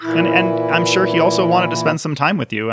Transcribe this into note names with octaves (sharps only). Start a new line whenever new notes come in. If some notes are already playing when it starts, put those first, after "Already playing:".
A#2 E3 E4